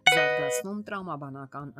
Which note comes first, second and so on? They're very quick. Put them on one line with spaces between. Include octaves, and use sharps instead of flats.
F#5 B4 D#5